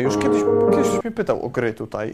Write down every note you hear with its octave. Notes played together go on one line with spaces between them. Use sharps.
G#2
G#2
A#3
G3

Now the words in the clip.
Już kiedyś, kiedyś ktoś mnie pytał o gry tutaj.